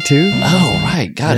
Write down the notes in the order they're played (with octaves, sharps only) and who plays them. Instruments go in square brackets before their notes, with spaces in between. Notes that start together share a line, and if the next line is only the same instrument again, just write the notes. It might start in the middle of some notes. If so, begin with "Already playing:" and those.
Already playing: [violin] F5
[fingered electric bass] C2 C3 D#3 G3
C2 C3 D#3 G3